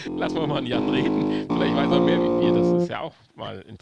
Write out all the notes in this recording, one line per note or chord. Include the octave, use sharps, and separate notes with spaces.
F1
G#1
A#1
F3
A#1